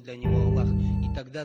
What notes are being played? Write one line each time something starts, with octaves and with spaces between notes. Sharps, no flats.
G#1 D2 G#2 D#3 G3 A5